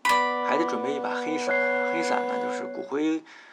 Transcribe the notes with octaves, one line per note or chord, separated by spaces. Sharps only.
B3 D5 B5
C#5 F#6 C7